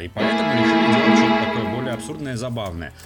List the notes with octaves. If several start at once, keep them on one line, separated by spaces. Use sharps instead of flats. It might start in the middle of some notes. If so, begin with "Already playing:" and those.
A3 A#3 E4 G#4